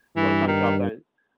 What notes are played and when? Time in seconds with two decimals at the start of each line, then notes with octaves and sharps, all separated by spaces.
0.16 G2 E3
0.48 D#3